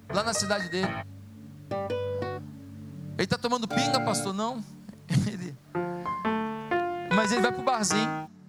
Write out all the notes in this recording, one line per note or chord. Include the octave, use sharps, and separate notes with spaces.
D2
D#5
A#6
A1
G3
B4
F#4
A#2 D3 F5 G5 D6 F6
F3
C6
A3
F4
B4
F#4
D#3